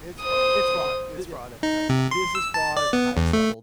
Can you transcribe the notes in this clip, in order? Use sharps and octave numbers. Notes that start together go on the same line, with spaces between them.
C5 D#6
D#4
C3
C6
E6
A5
D5
B3
E2
A3